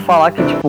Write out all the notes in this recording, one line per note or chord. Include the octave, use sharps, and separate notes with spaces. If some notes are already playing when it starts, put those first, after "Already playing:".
Already playing: G2 G3
C3 E3 A3 D4